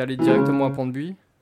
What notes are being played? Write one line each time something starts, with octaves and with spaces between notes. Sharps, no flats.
E3
G#3
C#3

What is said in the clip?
allées directement à Pont-de-Buis